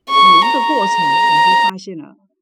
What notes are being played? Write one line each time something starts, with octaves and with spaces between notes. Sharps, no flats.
C#6
A#5